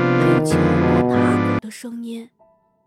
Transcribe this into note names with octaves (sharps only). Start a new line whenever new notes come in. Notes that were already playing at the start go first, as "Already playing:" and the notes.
Already playing: C3 F3 B3 D4 F4
D#3
F2 D3 F3 G#3 B3
B2
G#2 F3 B3 D4